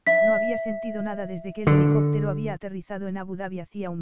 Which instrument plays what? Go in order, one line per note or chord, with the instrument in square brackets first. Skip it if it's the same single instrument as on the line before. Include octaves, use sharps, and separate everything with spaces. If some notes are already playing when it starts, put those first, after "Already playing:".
[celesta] E5 B6
[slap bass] D3